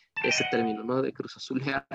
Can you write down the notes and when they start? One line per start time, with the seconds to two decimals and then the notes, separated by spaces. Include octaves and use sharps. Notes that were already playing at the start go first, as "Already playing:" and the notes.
0.16 A5
0.24 G5
0.31 D#5
0.38 F#5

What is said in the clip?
ese término, ¿no? De Cruz Azul